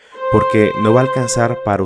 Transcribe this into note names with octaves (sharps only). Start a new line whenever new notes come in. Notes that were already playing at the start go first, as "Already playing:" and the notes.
C5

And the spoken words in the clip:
porque no va a alcanzar para